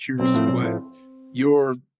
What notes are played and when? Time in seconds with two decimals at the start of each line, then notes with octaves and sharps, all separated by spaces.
0.19 B1 C4
0.34 A2 F3 A3
0.48 B1
0.62 A2 F3 A3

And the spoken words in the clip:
curious of what your